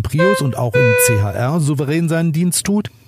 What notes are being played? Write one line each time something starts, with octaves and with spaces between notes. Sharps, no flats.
C5
B4